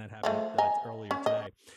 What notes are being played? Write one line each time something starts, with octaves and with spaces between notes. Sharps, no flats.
F3 G#3 A3
D#5 G#5 A#5
C#4
D#5